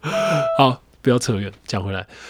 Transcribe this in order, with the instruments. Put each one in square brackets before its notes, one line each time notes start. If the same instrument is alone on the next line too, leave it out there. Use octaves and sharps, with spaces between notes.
[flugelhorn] E5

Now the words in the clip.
好，不要扯远，讲回来，